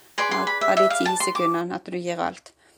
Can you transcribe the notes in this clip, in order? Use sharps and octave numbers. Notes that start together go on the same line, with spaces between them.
G#4 B4 D5 C6
C6
B5
E5
E5
F5
A5
C6
D6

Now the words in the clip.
av, de ti sekundene at du gir alt.